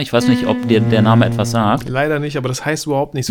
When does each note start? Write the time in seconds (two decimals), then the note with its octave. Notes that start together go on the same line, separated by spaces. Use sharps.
0.20 B3
0.63 A#2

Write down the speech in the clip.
Ich weiß nicht, ob dir der Name etwas sagt. Leider nicht, aber das heißt überhaupt nichts.